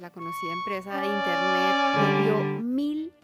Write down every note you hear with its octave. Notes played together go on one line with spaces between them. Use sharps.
C#6
C#4 D5
D3 G3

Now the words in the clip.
la conocida empresa de internet le dio mil